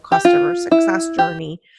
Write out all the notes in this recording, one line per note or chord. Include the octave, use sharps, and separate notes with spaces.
G4
F4
E4
G4